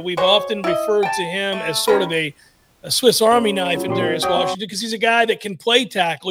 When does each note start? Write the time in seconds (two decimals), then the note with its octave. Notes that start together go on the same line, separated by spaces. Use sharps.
0.17 F#4 G#4 C5 C#5
0.64 E4 D#5
1.03 G5 A5
1.53 A3
1.88 D#3 C#4 A#4 B4
3.31 C#3 C5 F#7
3.74 F3 F#3
3.88 A#2 G4 C6
4.00 D#3 C4
4.23 F#3 C#5 G5 D#6
4.36 C4